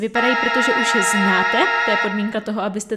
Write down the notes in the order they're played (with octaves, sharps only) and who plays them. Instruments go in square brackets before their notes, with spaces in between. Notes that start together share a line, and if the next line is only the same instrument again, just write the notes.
[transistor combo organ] A#4 E5 F5 G#5 A#5